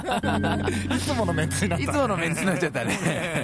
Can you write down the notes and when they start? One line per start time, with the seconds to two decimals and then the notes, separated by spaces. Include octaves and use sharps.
0.23 F#2 D3 G#3 G6
1.07 C3 G#6